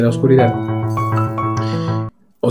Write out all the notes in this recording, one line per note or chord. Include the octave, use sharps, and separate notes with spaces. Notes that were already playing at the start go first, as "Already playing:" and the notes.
E3
E3
A2 F#5
A2
A2
A2
A2 C#6
A2
E6
A2
A2 C#6
A2
E3
A2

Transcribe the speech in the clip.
en la Oscuridad. O